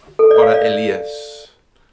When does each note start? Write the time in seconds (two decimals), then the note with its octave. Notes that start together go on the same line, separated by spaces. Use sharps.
0.19 A4
0.31 D5
0.42 F5
0.54 D5
0.65 D5